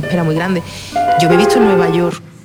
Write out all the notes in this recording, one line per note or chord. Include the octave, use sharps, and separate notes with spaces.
D5
B5
D4 F5
B4
F4 G4 G#4 C5
G4 F#5 A5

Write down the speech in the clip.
espera muy grande. Yo me he visto en Nueva York